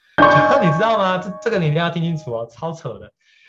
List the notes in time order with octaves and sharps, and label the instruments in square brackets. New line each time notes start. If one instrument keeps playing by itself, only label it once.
[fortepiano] D4 [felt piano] D#5 G#5 [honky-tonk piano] C#6 G6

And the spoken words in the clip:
结果你知道吗？这这个你一定要听清楚哦，超扯的。